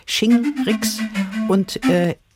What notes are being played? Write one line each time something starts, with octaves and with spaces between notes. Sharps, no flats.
A#3
D4
C4
A3
A3
A3
G3
A3
C4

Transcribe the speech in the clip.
Shingrix und äh,